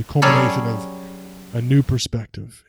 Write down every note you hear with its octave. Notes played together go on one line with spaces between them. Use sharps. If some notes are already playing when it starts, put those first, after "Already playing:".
F#3 G3 C#4 G#4 A4